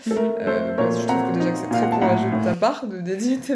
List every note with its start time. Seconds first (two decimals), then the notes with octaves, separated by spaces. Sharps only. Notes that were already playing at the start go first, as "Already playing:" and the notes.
0.11 A4
0.16 A3 A#4
0.47 A3 A4 C5
0.78 A#2 A#4 C#5
1.08 C4 F#5 A#5
1.40 D#4
1.71 A#2 F5
1.83 F#5
1.92 A5
2.01 A2 F#5 A#5
2.32 A2